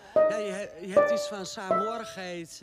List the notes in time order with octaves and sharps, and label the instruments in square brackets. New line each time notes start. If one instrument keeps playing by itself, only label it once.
[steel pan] D#5
D5
E5